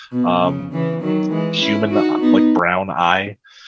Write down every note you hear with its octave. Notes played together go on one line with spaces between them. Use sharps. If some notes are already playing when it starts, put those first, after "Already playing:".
B2
C#3
C#3 E3
D#3 F#3
E3 G#3
C#4 E4
D#4 F#4
B3 D#4